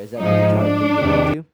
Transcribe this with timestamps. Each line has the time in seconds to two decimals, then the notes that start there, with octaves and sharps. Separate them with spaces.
0.19 G#2 F3 G#3 D#4
0.59 D4
0.99 E2 C3 D#3